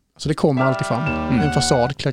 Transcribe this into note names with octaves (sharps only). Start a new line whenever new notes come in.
G3 E5 D6 F6
D#2 E7
F#5